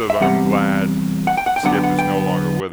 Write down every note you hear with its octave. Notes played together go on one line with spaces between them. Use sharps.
E5
E2 C3 G3 F#5
F#5
G5
F#5
G5
D3 F#3 B3 D4 F#5
G5
F#5
G5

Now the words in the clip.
of I'm glad Skip is no longer with